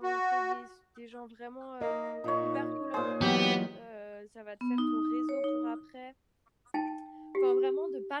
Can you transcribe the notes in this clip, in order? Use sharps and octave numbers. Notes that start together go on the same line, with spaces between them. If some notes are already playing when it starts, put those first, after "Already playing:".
F#4
A#3 D#5
A#2 D#4 C#5
A#2 G#4 C5
E3 F#3 B3 G4 G5 A#5
B3
D#4
C#5
D#4
D#4 G5 A5
G4